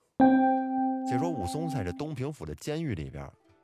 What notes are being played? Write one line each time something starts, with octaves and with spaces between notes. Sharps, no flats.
C4 G5